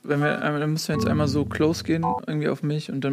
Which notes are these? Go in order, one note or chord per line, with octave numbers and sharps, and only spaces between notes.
F#5 D6 F#6 G#6
F2 A2 G3 A#3 A4 C#6
B4 F#5 G5 A5 B5 C6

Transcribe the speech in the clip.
Wenn wir, dann müssen wir jetzt einmal so close gehen, irgendwie auf mich, und dann